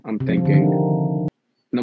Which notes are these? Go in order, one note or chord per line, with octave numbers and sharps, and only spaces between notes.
C3
F3
C3
D3
D#3